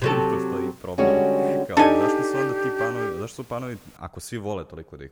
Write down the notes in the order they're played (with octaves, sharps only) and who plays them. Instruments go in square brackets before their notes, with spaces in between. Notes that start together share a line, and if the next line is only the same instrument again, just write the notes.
[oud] C3 F#3 A4
[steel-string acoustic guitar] D3 G3 G#3 C#4 F#4
[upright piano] D4 D#4 [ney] G4 [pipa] A4 G#5